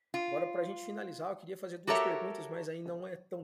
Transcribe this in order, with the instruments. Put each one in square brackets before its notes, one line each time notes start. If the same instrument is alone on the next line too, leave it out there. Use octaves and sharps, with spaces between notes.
[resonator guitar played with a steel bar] F4
F#4 G4 A4 A#4 C#5 E5